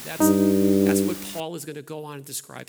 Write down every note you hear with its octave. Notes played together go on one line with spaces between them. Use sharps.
G2 D#4